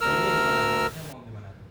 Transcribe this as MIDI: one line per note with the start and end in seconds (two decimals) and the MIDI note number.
0.01 0.87 38
0.01 0.87 70
0.01 0.87 88
0.01 0.87 89